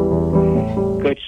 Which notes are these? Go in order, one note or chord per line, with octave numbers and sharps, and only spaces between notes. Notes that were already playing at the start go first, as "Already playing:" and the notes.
Already playing: E2 E3 G3
E2
E3 G3
A2
G3